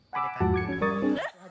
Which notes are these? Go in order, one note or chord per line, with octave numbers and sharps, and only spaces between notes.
F#5 G#5 B5 D6 E6
E2 G#2 F3 F#4 F#5 A5
D6 G#6 C#7
C#4 G#6
G3 A#4 D5 C#6 D#6 A6
C4 D4 G#4